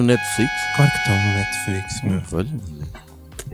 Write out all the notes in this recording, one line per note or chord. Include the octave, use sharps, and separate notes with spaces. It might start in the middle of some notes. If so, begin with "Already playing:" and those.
F#5 G#5